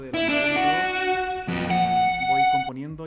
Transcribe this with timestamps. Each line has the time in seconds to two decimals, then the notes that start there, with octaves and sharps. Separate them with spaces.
0.14 E4
0.29 D4
0.56 F#4
1.48 F2
1.70 F#5